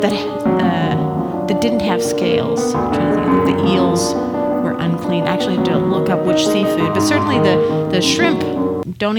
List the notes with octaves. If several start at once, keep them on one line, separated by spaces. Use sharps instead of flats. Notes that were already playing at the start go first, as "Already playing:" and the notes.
Already playing: G#3 D4
G#4
D4
F#3
F#3
D#2
F#3
F3
D4
D4
D4
A#3
D3
A#3
A#3
B3
D2
D3
G#3
F#2
F#2
F3
F#2
D4
B3
D4
B3
B3
F3
D4
D4
B3
F#3
F#3
D#3
D#4
D#4
G#3
D#4
G#2
G#2
G#2
D#3
A#3
D#3
D#3
F#2
F#3
D3
F#2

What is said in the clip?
that uh, that didn't have scales. I'm trying to think, I think the eels were unclean. Actually, I have to look up which seafood, but certainly the, the shrimp, don't